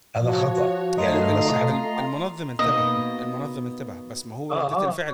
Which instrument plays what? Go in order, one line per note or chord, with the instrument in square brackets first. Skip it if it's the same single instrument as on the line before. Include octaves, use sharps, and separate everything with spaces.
[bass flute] F3 [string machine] F#4 C#5
[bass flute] A3 [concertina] F4 A#5 [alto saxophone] D#5 [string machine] C7
[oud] B2 A#3 D#4 [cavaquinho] D#5